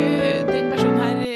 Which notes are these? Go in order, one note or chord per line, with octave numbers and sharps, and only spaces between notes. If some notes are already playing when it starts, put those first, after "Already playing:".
Already playing: E3 A3 D4
C#5
G4
B2 F#3 C#4 A4